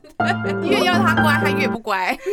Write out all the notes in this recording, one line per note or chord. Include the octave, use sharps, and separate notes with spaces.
A2 F5 F6
G3
C4
A2
F6
A2 G5 G6
G3